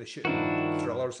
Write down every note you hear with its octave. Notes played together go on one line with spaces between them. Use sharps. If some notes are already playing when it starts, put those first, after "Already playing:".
G2 D#3 F3 D4 E4 F#4 A#4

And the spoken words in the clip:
of shooting thrillers.